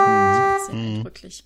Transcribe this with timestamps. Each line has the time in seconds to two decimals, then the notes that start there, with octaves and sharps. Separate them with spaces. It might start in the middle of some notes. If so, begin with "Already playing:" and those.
Already playing: G4